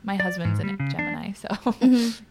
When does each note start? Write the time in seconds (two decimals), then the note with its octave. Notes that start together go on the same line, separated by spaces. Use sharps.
0.20 D5
0.45 G#2
0.64 G3
0.80 C#3
0.99 D4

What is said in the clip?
My husband's a Gemini, so mm-hmm.